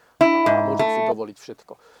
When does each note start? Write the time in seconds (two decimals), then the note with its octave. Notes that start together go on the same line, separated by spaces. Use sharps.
0.21 E4
0.46 G#2
0.79 A3